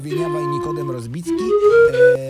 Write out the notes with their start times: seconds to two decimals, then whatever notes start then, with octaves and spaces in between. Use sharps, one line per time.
0.10 F#4
0.16 F4
1.26 E4
1.37 F#4
1.48 G#4
1.60 G#4
1.70 A#4
1.92 B4